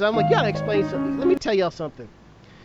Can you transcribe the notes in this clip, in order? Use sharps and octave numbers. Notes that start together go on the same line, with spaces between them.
G#2 D#3 F5
C#5
D#4
C#4
C#4